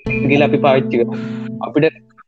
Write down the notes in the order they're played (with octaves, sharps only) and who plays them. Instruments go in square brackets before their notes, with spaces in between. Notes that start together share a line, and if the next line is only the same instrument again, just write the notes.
[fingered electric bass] B2 A3